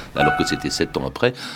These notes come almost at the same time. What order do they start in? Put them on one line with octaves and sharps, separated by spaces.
D#6 F#5 E6